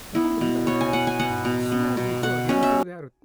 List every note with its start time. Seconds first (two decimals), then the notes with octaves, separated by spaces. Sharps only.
0.15 B3 E4
0.41 B2
0.67 B3 C#5
0.81 G#5
0.93 B2 F#5
1.07 G#5
1.19 B3 F#5
1.45 B2
1.72 B3
1.97 B2
2.23 B2 F#5
2.49 B2 C#4
2.63 E5